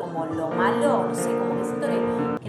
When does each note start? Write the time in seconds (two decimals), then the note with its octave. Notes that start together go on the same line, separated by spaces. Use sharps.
0.17 D3
0.51 F3 A#3
0.85 D3
1.18 F3 A#3
1.52 D3
1.85 F3 A#3
2.19 D3